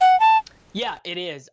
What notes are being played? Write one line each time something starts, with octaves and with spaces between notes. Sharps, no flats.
F#5
A5